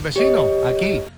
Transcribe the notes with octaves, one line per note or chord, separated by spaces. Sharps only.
G4 C#5 D#5